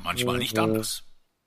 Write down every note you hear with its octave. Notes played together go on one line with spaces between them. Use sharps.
B2
A2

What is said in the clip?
manchmal nicht anders.